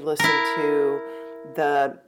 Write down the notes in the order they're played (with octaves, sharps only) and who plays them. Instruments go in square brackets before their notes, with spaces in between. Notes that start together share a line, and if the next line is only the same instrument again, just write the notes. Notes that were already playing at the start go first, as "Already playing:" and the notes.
[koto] E4 A#4